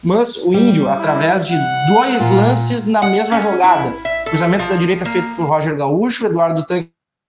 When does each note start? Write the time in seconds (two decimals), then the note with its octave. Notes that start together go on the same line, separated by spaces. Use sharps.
0.54 G3
0.98 E4
1.49 F#5
2.20 A#2 F4
3.02 F#5
3.32 C#4
3.64 E4
4.05 E5
4.26 A4
4.59 F3
5.05 A#3